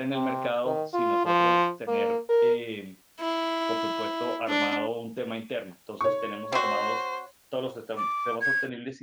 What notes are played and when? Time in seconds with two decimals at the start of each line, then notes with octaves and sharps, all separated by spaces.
0.14 C3
0.65 D#3
0.93 F4
1.25 F3
1.88 A#3
2.29 A#4
3.20 E4
4.48 D4
6.01 C#5 C#6
6.52 C4 F#4 C5
7.97 D6
8.41 G#6